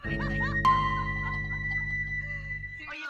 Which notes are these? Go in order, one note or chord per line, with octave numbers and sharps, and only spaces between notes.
G1 C#2 A2 A#6
C6 B6